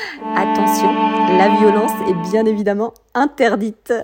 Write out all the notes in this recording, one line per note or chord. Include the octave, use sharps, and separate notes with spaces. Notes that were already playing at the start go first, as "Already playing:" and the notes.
G3 A3 D4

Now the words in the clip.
Attention, la violence est bien évidemment interdite.